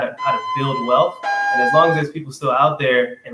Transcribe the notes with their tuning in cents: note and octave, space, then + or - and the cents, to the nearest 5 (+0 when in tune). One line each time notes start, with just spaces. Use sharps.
C6 -40
G#5 -45